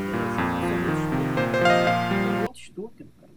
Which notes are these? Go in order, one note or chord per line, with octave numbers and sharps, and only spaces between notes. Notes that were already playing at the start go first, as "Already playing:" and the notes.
Already playing: G2 G3
A#2
F2
F3
D#3
C3
A#2 C5
C5
F3 F5
D#5
A#2 F5
G3